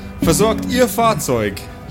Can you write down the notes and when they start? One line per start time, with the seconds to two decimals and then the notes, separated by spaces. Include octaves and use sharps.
0.22 D1 F#2 F#3 C#4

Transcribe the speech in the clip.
versorgt ihr Fahrzeug